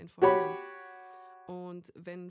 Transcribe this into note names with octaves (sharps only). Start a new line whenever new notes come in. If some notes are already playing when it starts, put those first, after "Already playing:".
F#4 G4 C#5 B5